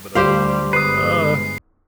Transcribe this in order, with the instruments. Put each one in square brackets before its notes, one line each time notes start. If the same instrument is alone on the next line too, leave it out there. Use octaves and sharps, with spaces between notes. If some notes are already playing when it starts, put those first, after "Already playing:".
[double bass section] D2 [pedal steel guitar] G3 [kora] G4 C5 F5
[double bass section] G1 G#3 [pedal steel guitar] B4 D#6 [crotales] C7